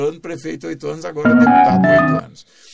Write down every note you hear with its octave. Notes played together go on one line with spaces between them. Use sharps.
C2 A2 A#3 B3 D#5 F6
C#4 F#5 G#5
G#2 F#3
E2 D#3 D4 E5 A6
D#3 C4 D#6